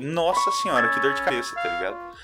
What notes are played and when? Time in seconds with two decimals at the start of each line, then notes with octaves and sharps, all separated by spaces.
0.32 B5 C#6
0.76 C#4 E6 G#6 A6
1.57 F5
1.88 F4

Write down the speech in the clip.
Nossa senhora, que dor de cabeça, tá ligado?